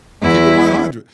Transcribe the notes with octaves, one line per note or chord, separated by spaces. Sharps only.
E2 E4